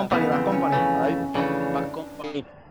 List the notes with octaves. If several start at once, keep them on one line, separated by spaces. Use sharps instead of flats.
F2 C#3 E3 A3 B3
C4
C#4
F2 C#3 E3 A3
F2 C#3 E3 A3 D4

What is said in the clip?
Company, Bad Company. Ay, con sí.